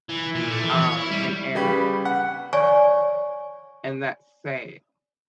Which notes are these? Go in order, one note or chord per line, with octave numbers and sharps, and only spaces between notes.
E3
A#2
A3
E3
C#5
E4
G3
C#3 G3 B4
F#5
C#5 D5 G#5 C#6